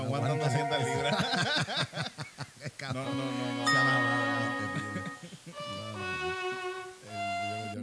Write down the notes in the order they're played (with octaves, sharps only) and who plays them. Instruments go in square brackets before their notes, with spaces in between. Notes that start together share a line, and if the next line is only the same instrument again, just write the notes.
[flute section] A#4 F5 F#5
[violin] B3 C#4
[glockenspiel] D#6 A#6
[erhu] D5
F#4
F5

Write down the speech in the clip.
No aguantan aguantan 200 el libras. No, no, no, no, Sea la no, madre, ah, no. terrible. No, no, mano. El, yo no, yo